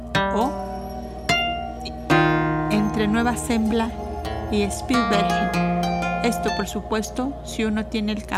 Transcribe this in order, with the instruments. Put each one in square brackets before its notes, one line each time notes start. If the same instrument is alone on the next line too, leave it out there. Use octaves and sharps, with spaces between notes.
[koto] G3
F5
[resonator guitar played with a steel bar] D#3 F4
[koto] A2
A#3
F3
G#4
F3
G5
F4
A5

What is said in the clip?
o entre Nueva Zembla y Spitzbergen. Esto, por supuesto, si uno tiene